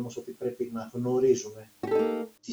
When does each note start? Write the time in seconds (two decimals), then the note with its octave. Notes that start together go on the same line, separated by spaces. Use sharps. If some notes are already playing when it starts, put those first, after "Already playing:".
1.83 F#4
1.87 G4
1.91 A4
1.95 D#4
1.99 A#3